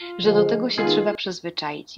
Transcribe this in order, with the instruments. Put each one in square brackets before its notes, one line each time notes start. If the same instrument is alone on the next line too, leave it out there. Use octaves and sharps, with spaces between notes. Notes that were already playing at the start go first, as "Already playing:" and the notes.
Already playing: [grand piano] F4
[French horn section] D3 F3 G#3
[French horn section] D#3 G#3 B3 D#4 [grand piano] F4 G#4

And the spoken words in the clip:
że do tego się trzeba przyzwyczaić.